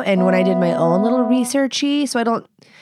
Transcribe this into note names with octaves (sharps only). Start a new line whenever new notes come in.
B3 E5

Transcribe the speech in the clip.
And when I did my own little researchy, so I don't